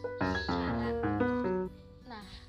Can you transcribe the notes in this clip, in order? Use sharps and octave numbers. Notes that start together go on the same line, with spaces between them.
B4
F#2
G#6
F2
A#2
A#3
G#2
B3
F#3